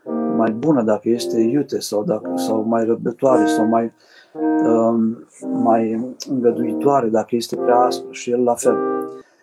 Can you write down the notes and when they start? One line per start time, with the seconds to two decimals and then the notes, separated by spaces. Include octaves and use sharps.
0.05 C3 D#3 A#3 D#4 G4
1.14 C3 G3 C4 F4
2.20 A#2 F3 C4 D#4
3.28 D#3 A#3 D#4
4.35 D#3 A#3 D#4
5.41 D#3 G3 C4
6.49 C3 D#3 A#3 D#4
7.55 A#2 F3 C4 G4
8.62 C3 D#3 C4 G4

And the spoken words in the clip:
mai bună dacă este iute sau, dacă, sau mai răbdătoare sau mai, um, mai îngăduitoare dacă este prea aspră și el la fel.